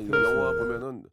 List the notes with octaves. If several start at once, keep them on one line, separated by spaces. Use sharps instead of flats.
A#4 F6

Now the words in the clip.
이. 영화 보면은